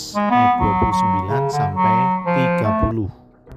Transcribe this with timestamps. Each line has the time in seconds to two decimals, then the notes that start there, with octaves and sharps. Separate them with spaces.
0.14 G#3
0.31 B3
0.59 F#3
0.91 F#3
1.28 C#3
1.52 D3
1.73 F#3
2.26 F3
2.64 A3